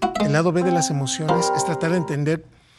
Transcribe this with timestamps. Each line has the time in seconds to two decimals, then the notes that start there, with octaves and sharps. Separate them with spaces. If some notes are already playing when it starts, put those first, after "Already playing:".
0.02 E4 F#4
0.16 G#3 E5
0.61 C4
1.29 F3 G3 A#4 C5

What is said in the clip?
el lado B de las emociones es tratar de entender